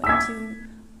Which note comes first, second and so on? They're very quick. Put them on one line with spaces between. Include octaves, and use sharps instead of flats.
E6 B6 G#6 D6